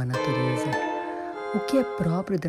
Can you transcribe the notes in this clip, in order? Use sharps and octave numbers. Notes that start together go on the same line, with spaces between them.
D#3 D#4 A4 B4 C5 D5
F4 A5
G#4 C5 F5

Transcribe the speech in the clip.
a natureza. O que é próprio da